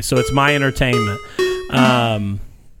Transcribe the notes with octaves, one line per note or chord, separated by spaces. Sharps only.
A4
A4
G#4
F#4
B3
A3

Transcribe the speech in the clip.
So it's my entertainment. Um,